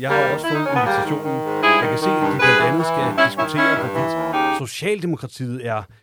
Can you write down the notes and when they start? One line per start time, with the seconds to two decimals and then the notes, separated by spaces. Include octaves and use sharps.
0.08 D#2 G3 A#3
0.28 D#3
0.44 D#3 E4
0.54 D#4
0.65 D#2 C#4
0.75 B3
0.86 G#2 G3 A#3
1.04 D#3
1.24 D#3
1.43 G#2
1.62 G2 E4 G#4
1.82 D#3
2.01 D#3
2.20 G2
2.40 G2 G#4 B4
2.59 E3
2.79 E3
2.98 G2
3.17 G2 C#4 E4
3.36 D#3 C#4 E4
3.56 D#3 C#4 E4
3.75 G2
3.94 E3
4.13 D#2
4.32 C#3 D#4 G4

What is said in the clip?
Jeg har jo også fået invitationen. Jeg kan se, at de blandt andet skal diskutere, hvorvidt Socialdemokratiet er